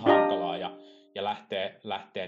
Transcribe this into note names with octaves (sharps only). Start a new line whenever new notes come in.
D4 F4 G4 D#5 A#5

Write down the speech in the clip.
hankalaa, ja, ja lähtee, lähtee